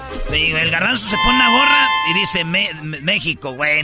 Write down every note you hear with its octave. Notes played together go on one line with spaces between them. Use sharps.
A5 C6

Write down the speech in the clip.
Sí, el garbanzo se pone una gorra y dice Me- Me- México, güey.